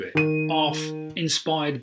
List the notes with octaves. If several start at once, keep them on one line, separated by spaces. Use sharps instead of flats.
D#3 D#7